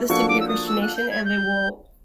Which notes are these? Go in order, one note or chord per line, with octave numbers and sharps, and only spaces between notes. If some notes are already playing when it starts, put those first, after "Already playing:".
F3 A#3 D4 F#4 A4 C#6
D6
E6
D#6
E6
F#6
G6
G#6
G6